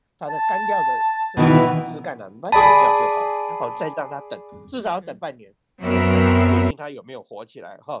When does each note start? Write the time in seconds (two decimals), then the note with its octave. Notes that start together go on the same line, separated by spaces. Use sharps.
0.29 A5
1.37 B2 D#3 E3
2.52 G#4 D5 A5 B5
5.83 F#2 F#3 B3 C4 A#4 E5